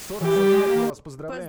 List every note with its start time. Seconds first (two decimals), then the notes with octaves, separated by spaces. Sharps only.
0.21 E3 G4
0.36 G3
0.52 G#3
0.68 A#3